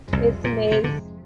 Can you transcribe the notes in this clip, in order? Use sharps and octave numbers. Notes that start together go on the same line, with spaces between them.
C2
A#2
C3
D3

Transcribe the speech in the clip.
esse mês,